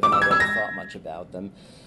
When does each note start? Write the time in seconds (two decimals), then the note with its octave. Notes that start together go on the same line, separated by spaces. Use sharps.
0.03 D6
0.12 E6
0.22 G#6
0.31 E6
0.40 A#6